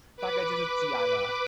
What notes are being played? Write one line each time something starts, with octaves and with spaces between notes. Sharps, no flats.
B4 D6